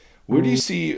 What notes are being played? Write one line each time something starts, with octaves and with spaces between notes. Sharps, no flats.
C3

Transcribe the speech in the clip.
Where do you see